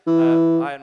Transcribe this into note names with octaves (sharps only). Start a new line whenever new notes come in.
E3